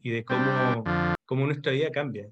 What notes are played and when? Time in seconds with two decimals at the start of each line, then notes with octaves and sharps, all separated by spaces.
0.29 C3 G3 D4
0.85 F2 D3 F3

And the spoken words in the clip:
Y de cómo, cómo nuestra vida cambia.